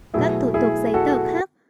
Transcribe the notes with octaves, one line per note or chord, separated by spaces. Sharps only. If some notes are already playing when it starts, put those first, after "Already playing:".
B2 F#3 A3 E4 G#4
E4 G#4
F#4 A4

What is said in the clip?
các thủ tục giấy tờ khác,